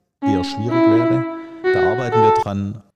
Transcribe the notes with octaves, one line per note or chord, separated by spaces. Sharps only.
C#4
E4
F#4
A4